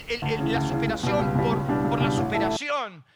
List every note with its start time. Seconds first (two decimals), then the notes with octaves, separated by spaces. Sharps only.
0.22 D2
0.39 C#3 E3
0.55 D2
0.71 C#3 E3
0.87 C#2
1.03 B2 G3
1.19 C#2
1.35 B2 G3
1.52 C#2
1.68 B2 G3 D4
1.84 C#2
2.00 B2 G3 D4
2.17 A1
2.33 E3 A3 E4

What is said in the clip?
la superación por, por la superación.